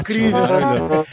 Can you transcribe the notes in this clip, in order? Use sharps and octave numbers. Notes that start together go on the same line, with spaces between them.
D#2
B3
F#3
C#4
E2
D#3